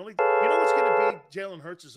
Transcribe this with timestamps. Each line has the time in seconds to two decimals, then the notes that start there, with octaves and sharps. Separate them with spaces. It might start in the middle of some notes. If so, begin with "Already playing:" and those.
0.19 G#4 A4 B4 C#5 F5 A5